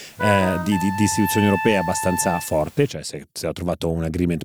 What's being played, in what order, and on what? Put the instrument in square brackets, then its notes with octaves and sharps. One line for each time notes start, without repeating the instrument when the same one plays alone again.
[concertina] B4
D#4
A5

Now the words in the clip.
eh, di, di, di istituzioni europee abbastanza forte, cioè se si è trovato un agreement